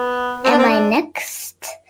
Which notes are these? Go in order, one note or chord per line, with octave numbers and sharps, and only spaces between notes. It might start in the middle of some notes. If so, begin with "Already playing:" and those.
Already playing: B3
C4
D4
C4
D4